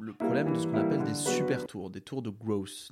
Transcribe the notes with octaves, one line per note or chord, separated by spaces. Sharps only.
G3 A#3 E4
E3
G3 A#3 E4
D3
F#3 B3 F#4 B4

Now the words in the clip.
problème de ce qu'on appelle des super tours, des tours de growth.